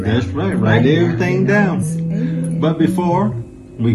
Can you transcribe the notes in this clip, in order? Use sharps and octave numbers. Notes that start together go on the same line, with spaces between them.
F#2
F#2
G#2
F#3
D#3
B2
A#2
A#2
C#3
E3
F#3
D#3
E3
F#3
C#3
B2
A#2